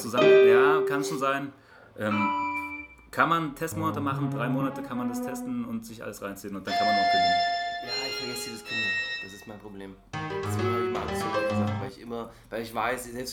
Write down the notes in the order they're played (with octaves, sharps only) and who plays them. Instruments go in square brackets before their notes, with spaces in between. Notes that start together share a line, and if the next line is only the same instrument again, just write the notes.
[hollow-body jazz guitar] G4 D#5
[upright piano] D4 [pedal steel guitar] B5 E6 [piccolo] D7
[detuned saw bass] G#2
C#3
C#4
B3
[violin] F5 A6
G#4 F6
E6 A#6
[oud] D#3
G3
G#2
F#3
D#2
G3
E3
C5
G#2
C3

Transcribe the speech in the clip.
Zusammen, ja, kann schon sein. Ähm, kann man Testmonate machen, drei Monate kann man das testen und sich alles reinziehen und dann kann man nur noch kündigen. Ja, ich vergesse dieses Kündigen. Das ist mein Problem. Deswegen habe ich immer Angst vor solchen Sachen, weil ich immer, weil ich weiß, selbst